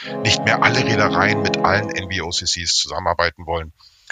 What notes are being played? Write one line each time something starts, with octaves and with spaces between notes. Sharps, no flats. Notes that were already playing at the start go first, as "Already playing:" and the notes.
C#3 E3 G#3 C4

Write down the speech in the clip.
nicht mehr alle Reedereien mit allen NVOCCs zusammenarbeiten wollen.